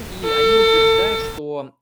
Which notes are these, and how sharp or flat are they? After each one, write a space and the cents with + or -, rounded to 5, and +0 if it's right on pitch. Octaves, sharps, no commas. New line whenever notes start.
A4 +30